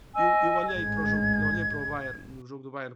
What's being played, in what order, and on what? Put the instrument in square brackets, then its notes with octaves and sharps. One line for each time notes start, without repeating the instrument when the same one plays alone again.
[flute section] D#5 G#5 E6
[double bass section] A1 G#2 G#3 [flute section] G#6